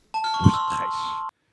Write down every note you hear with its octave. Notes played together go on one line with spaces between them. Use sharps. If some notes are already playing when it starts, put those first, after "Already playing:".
A5
F6
C#6
C6
E6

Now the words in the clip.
de stress,